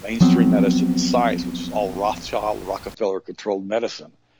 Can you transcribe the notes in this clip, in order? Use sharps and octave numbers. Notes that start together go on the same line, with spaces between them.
F3 F#3 B3 C4